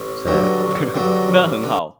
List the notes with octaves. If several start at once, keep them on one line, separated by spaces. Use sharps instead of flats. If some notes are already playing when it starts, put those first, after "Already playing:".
Already playing: A1
G2 D3 F#3
A1
G2 D3 F#3
A1
D3